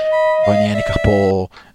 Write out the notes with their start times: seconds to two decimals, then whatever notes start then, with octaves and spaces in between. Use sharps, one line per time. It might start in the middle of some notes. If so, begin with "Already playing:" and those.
Already playing: D#5
0.13 B5
0.44 F5
0.74 D5 E5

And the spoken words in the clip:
בואי נהיה ניקח פה,